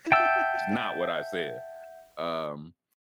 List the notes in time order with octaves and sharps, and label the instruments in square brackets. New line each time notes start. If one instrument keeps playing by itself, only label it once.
[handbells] E5 F#5 G6 [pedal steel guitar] G5 A5 E6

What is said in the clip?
it's not what I said. Um,